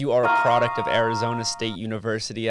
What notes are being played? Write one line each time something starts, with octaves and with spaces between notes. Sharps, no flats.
F5 A#5 C#6 D#6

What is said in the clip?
you are a product of Arizona State University.